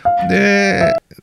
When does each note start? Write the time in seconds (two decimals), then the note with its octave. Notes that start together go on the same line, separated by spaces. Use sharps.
0.05 F5
0.81 E5